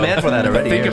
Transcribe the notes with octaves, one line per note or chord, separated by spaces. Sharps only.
B3 D5
A3 D5
D5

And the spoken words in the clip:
demand for that already. Think here.